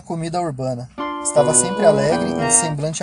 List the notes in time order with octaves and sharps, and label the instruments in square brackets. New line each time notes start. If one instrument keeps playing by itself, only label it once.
[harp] D4 F4 C6
[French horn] B2 [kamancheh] B4
[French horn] G#3
[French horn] E2 [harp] A#2 B3 G5
[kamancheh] A#3 A#5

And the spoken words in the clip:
comida urbana. Estava sempre alegre e de semblante